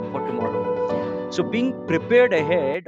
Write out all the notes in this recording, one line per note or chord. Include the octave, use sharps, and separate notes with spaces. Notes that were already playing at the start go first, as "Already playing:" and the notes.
Already playing: A2 F#3 D4 B4
A4
A4
A2 F#3 D4 B4
B4
B4
B4
A2 F#3 B3 D4 D5
A2 F#3 B3 D4
A2 F#3 A3 B4
A2 F#3 A3 A4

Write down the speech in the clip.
for tomorrow. So, being prepared ahead